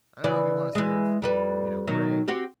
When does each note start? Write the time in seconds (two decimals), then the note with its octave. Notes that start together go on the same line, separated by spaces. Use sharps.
0.24 C#3 E3 D5
0.75 E3 G#3
1.22 F2 G3 B4
1.87 B2 D#3 F#3
2.28 C4 F#4 G4